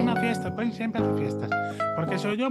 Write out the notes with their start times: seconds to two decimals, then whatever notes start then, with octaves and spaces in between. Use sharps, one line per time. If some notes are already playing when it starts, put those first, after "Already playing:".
Already playing: F#2 D3 F#3 B3
0.16 F#5
0.98 G#2 D#3 G#3 C4
1.52 F5
1.80 E5
2.07 D3 G3 B3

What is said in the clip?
Una fiesta, pues siempre hace fiestas. Porque se oyó